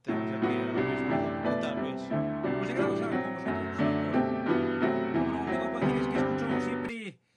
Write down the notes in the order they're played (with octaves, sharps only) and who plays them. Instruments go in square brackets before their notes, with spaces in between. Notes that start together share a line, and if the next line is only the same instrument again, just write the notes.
[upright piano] A2 F#3 A3
A2 F#3 B3 F#4
C2 C3 G3 D4 F#4
F#2 E3 A3 D4 G4
B2 A3 E4 B4 D5
C3 G3 C4
D2 D3 A3 E4
C2 C3 G3 D4 F#4
A2 E3 G3 D4 F#4
F#3 C4 F#4
F#2 F#3 A3
F#2 D3 F#3 A3 D4
B2 A3 C4 G4
G2 E3 B3 F#4
C3 F#3 A3 C4 F#4
E2 C3 E3
F#3 C4 E4
D2 C3 G3 B3
G2 D3 G3 C4
G2 F#3 B3